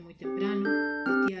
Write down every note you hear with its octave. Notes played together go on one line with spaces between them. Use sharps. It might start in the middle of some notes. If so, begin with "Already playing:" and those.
C4 G4
D4 A4 G6
C4 G4 F6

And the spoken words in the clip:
muy temprano, vestía